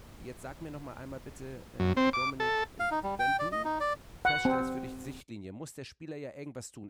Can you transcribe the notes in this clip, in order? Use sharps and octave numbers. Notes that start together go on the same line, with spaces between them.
F#2
C4
D6
A4
F5
D#4
G3
G5
D5
D#5
D#4
D5
F#5
C4